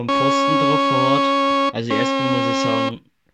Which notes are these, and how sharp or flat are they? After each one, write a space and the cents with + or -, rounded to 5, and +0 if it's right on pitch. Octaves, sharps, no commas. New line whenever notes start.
C#4 -5
C#4 -45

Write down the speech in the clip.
einen Pfosten drauf hat. Also erstmal muss ich sagen,